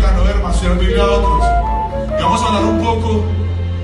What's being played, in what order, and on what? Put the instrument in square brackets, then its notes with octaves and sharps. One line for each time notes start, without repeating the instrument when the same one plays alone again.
[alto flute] A#4
B5
F5
A5
C#5
D#5
B5
E4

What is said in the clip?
ganoderma, servirle a otros. Y vamos a hablar un poco